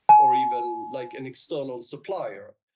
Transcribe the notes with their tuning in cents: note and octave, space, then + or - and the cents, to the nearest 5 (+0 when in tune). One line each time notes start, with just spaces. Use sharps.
G#5 +30